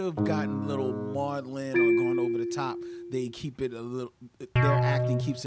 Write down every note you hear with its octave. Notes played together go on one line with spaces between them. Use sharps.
G#2
F4 G#6 A6 D7
B2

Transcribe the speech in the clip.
have gotten a little maudlin or gone over the top they keep it a little their acting keeps